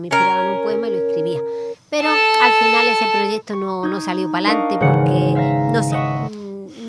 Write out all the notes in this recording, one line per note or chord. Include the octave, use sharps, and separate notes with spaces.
C#4 A#4
A4 A5
C#6
D#4 G#6
D4 D#4 A#4 D#5 F5 C#6
G#1 C#3 E3 F#5 C#7
E5 F5 A#5 A#6
D#5 E5 F#5 C#6